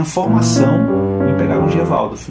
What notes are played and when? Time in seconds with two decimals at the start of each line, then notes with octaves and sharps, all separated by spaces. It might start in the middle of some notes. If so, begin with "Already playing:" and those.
0.23 A#2 E3
0.56 C#4
0.88 G2 G3
1.20 C#4
1.52 F2 G3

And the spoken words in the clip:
a formação em pedagogia Waldorf,